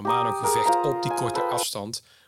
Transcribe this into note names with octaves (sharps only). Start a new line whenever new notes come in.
G4 A#5 D#6
G#4 A#4
F4 C5 A#5
G#5
A4 B4 C5 G5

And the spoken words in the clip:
mano gevecht op die korte afstand.